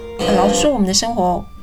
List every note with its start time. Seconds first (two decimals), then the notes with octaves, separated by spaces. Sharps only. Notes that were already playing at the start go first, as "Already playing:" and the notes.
Already playing: A#4
0.20 G2 F3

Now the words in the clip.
呃，老实说，我们的生活